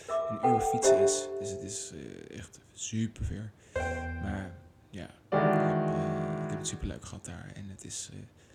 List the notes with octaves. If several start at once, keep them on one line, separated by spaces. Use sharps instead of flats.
A#4 E5 D6
A4 B4 F#5 G5
D4 G4 C5 D#5 E5 A#5
E2 C5 G5
D#3 E3 G#3 F#4 D5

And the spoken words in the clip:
een uur fietsen is. Dus het is uh, echt super ver. Maar ja, ik heb, uh, ik heb het super leuk gehad daar en het is...